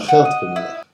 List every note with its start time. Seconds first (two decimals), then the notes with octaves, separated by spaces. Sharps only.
0.08 F#5
0.25 D#5
0.56 E4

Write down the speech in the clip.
geld kunnen leggen.